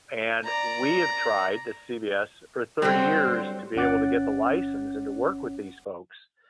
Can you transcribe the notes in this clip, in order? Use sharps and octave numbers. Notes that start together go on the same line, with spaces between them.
D5 A#5
D3 F#3 G3 C4 G4 C5 G5
G1 C#4 F#5 D6 F#6 A6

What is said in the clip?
And we have tried, the CBS, for 30 years to be able to get the license and to work with these folks